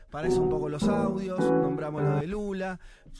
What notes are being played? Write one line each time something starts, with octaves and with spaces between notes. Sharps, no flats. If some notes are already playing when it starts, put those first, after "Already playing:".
C2 B2 F#3
A2 E3 G3 A#3
E3 A3 C#4 F#4 B4
D3 G3